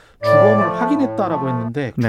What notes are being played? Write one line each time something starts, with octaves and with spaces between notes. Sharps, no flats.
A2 D5
F3 A3
A2
F3 A3